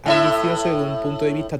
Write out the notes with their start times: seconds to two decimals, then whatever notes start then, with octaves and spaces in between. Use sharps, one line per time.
0.06 A2 E4 E5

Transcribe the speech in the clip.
ambicioso desde un punto de vista